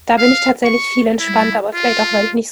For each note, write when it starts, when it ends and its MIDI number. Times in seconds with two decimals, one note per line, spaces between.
0.18 0.49 77
0.64 1.01 85
1.19 1.57 64
1.74 2.31 65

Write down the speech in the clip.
da bin ich tatsächlich viel entspannt, aber vielleicht auch, weil ich nicht